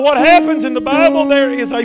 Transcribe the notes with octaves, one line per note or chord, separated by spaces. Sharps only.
D#4
C#4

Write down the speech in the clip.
what happens in the Bible? There is a